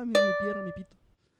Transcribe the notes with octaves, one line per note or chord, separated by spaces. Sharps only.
D5